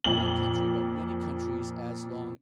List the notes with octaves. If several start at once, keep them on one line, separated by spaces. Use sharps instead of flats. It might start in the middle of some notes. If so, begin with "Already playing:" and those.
F2 A#2 F#7